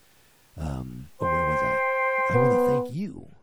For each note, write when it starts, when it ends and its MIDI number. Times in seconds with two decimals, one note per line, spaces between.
1.19 2.77 72
1.19 2.77 79
1.19 2.77 84
2.35 2.85 59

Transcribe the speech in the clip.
Um, oh, where was I? I want to thank you,